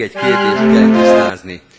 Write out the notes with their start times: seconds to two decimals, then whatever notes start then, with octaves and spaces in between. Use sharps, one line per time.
0.14 G3 G#5 C6 F6 F#6
0.52 C3 A3
0.92 F4 C5 D#5 G#5